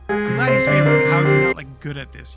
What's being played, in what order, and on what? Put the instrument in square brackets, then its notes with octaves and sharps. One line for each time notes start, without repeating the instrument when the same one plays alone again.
[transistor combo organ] G#3 [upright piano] G#4
[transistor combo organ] C3
[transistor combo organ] C4 [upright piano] C5
[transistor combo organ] D3 [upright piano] D5
[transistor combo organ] C4 [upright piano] A#4
[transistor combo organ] D3
[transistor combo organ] C4 [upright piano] G4